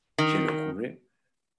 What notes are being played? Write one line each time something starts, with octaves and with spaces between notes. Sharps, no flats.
D#3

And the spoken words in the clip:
se le ocurre